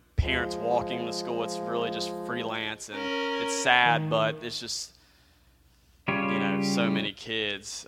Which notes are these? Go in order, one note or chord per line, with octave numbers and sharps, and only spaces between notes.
F3 G#3
C#4 A#4
D#3
C#3 G3 F4 G4 C#5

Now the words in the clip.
parents walking to school. It's really just freelance, and it's sad, but it's just you know so many kids.